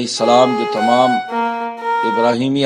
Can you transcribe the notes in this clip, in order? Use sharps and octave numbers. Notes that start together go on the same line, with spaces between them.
G#4
F#5
A#3
A#4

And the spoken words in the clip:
السلام، جو تمام ابراہیمی